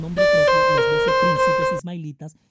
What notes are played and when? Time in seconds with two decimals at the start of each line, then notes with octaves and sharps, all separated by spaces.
0.18 D5
0.48 C5
0.78 A#4
1.08 C5
1.37 C5